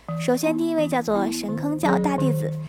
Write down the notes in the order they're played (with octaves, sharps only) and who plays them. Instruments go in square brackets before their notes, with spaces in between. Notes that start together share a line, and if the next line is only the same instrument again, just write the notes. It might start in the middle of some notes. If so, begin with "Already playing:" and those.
[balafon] E3
B3 E4
E3
B3 E4
D#3
F#3 C#4 G#4 C#5
D#3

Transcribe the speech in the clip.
首先，第一位叫做神坑教大弟子，